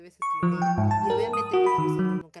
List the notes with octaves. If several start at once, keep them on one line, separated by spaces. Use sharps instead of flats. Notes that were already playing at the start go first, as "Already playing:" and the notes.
C#6
F3
G5
G#2
A5
A#4
D#6
F#4
B5
D#3
F#3